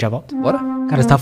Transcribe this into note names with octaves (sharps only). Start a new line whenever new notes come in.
D4
C4
A#3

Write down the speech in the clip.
já volta. Bora? Cara, você tava